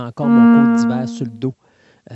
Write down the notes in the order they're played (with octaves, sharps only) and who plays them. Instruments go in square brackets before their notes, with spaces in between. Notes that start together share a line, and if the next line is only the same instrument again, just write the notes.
[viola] A#3